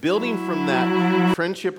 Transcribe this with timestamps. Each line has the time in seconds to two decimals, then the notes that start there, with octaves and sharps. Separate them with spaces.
0.13 F#3 E4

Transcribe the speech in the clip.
building from that friendship